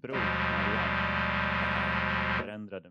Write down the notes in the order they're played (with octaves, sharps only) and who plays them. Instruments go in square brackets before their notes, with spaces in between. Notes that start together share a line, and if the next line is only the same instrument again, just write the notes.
[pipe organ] D#2 B2 F3 G3 G#3